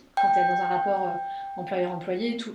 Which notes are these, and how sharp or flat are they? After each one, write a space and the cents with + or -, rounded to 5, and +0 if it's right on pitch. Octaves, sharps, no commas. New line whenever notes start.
G5 +10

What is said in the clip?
quand tu es dans un rapport employeur-employé,